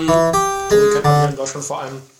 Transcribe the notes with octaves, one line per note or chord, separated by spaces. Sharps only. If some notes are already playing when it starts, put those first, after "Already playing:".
E3
G4
G#3
D3